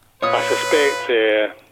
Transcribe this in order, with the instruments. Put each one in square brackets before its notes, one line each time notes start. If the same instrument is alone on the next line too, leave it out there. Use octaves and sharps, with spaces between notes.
[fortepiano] A#2 D#6 [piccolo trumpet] B4 [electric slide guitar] C#5